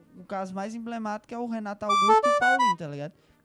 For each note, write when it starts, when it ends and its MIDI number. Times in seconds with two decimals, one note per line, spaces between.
1.89 2.08 86
2.09 2.18 69
2.24 2.37 74
2.41 2.55 78
2.59 2.71 83